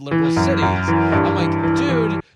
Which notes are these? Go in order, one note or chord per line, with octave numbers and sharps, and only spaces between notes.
E3
F#2
F#2
E3
G2
E3
E3
E3